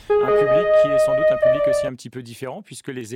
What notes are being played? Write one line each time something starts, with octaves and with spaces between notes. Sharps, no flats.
G#4
D#5
D5